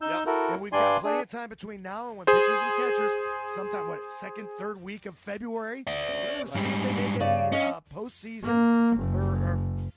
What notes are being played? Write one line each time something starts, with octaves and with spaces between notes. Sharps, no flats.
D#4 E6 G6
E4 F#4 A4 A#4
G2 G3 D4 D5 G#5 C6
D4 G#4
G#4 C5
D5 E5
C#4
G#2 G3
G2 C#3 D5
C#4 D#5 F5
A#3
F#1